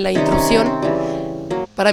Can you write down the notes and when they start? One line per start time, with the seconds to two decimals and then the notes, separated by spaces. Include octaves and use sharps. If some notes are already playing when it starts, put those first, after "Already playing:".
0.15 C3 D#3 G3 C#4 D#4
0.32 C#4
0.49 C#4
0.66 C4
0.82 C#3 E3 G3
1.50 F#3 A#3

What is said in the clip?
la intrusión para